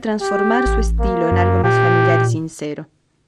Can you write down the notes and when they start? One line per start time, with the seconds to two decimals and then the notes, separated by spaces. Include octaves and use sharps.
0.21 G4
0.66 A1
1.00 A#3
1.31 F#2
1.64 A#2 G4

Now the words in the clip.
transformar su estilo en algo más familiar y sincero.